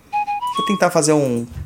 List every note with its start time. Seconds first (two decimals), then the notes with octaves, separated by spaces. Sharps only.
0.13 G#5
0.27 G#5
0.41 B5
0.54 C#6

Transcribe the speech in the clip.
Deixa eu tentar fazer um